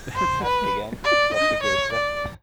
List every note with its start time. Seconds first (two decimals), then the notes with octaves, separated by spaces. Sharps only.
0.16 C5
0.45 B4
1.04 D5
1.34 D#5
1.63 C#5
1.92 D5